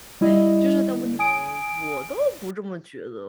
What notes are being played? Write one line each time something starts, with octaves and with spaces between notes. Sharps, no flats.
G3 E4 D#5
G#5 D#6 D7